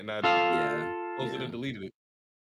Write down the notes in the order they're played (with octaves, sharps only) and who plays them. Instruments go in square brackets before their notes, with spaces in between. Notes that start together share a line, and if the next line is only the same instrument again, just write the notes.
[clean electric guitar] F4 A4 F5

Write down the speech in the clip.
And I yeah closed it and deleted it.